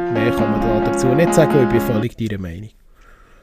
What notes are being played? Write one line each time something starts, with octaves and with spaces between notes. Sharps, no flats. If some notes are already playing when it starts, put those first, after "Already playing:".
Already playing: F3
C#4
G#3
F3
C#4
F3
G#3
G#3
C#4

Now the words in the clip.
Mehr kann man da dazu nicht sagen und ich bin völlig deiner Meinung.